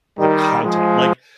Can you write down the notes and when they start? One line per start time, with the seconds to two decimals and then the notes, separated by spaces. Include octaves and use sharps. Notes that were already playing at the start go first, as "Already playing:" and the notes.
0.18 D#3 G3
0.63 F3 G#3